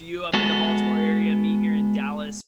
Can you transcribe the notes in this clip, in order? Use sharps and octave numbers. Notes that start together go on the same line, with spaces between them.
G#3 B3 F#4 A4